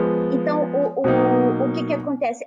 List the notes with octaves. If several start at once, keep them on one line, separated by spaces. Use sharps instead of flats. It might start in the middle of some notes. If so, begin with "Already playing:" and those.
Already playing: F3 G#3 B3
B2 F#3 A#3 D#4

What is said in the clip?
Então, o, o, o que, que acontece?